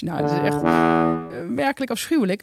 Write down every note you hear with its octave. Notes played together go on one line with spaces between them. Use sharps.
D3
E2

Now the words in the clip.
Nou, dat is echt eh, werkelijk afschuwelijk.